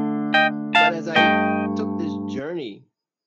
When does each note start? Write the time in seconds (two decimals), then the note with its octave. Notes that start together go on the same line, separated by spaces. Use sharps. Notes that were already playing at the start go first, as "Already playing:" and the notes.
Already playing: D3 A3 D4
0.34 D#5 G5
0.75 F5 A5
1.15 G2 F3 A3 D#5 G5